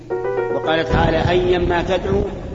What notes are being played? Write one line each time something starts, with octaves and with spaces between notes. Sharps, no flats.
F#4 A#4
G4 B4
F#4 A#4
F#4 A#4
G4 B4
G4 B4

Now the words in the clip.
وقال تعالى أيا ما تدعو